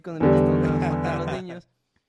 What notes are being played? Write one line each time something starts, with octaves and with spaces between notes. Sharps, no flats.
E2 D3 G3